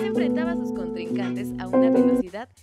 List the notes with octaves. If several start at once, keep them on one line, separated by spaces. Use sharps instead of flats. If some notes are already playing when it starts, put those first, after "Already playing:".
Already playing: B2 A3 A4
B3 B4
B2
C4 C5
B3 B4